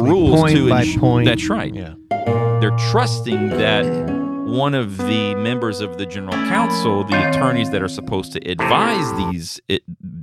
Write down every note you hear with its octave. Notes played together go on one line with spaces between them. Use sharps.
D1 C2 F2 D#4
F5
A#2
F#4
E2
C#4
B3
A3 C#4 E4 D5
F3 A#3 B5
D#3 C4 F4 C#5
A2 C3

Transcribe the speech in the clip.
of rules Point to point. That's right Yeah. they're trusting that one of the members of the general counsel, the attorneys that are supposed to advise these it,